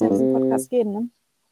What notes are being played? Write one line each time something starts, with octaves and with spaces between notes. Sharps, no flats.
A2
G2
C3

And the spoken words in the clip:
ja in diesem Podcast gehen. Ne?